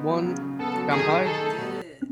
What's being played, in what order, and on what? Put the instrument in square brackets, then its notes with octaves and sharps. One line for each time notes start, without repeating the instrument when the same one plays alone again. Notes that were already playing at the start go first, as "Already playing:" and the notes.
Already playing: [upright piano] D#3 B3 D#4
F#3
C#3
C#3
[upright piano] B3 [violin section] A4
[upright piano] F#3
[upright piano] D#3 [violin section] G#4
[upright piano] D#3
[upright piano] D#4 [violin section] A4
[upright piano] A3
B2